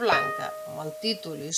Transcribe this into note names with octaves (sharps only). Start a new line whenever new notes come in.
D#5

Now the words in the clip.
blanca amb el títol i